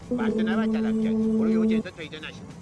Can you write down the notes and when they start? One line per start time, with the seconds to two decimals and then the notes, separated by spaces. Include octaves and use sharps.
0.11 B3
0.20 A3
0.28 G#3
0.37 A3